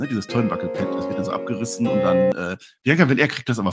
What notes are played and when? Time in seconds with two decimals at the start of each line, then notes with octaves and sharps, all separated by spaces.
0.04 D#5
0.29 A#3 G#4 A4 C5
0.74 F#3 G#3 C#4
1.12 A#3
1.30 F#3
1.84 C3 C4 E5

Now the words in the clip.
Ne? Dieses Turnbuckle-Pad, das wird dann so abgerissen und dann, äh, Bianca er kriegt das aber